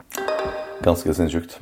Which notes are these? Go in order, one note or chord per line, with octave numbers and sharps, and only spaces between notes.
G4
D#5
G4